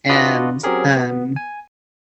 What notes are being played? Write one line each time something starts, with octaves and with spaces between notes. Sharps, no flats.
D4 F4 F#4 B4 D5 D#5
F#3 C4 C#4 G4 G#4 A#4
B3
G#5